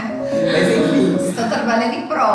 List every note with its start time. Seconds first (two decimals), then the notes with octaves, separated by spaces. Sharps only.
0.09 C3 D#5
0.20 C#5
0.32 E3 A3 C#4 C#5
0.43 C5
0.54 C3 C#5
0.77 E3 A3 C#4 D#5
1.00 D#3
1.14 C#5